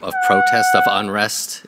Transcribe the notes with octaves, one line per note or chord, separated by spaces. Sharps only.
F#5